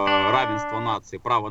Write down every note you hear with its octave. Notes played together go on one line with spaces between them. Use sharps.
D4